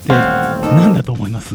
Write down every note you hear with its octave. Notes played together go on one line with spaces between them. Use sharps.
D#1 A1 C4 C#5 F5 F#5
A#3 D#4 A4